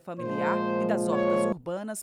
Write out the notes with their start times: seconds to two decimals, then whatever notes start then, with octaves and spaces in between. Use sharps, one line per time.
0.19 A#2 F3 G#3 C5
1.12 C#5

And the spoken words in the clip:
familiar e das hortas urbanas